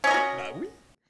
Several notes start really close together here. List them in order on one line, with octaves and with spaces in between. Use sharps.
C#4 D#5 A#4 F#4